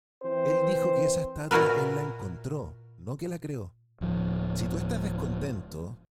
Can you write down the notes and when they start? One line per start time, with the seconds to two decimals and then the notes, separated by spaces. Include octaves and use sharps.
0.23 E3 C4 C5
1.51 A#2 E4 F#4 A#4 B4
4.01 D1 F3